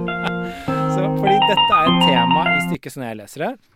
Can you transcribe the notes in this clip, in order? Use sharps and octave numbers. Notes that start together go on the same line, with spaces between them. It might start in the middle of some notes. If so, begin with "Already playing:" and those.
Already playing: F3 A#3
F5
D#3 C4
G5
A#5
A#5
D#6
F3 C4 C6
A#5
A#5
A#5
F5